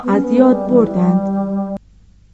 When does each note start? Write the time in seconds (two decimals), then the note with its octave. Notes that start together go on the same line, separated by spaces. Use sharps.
0.03 B3
0.11 C#4
0.24 B3
0.38 G#3
0.50 G3
0.69 E3
0.87 G3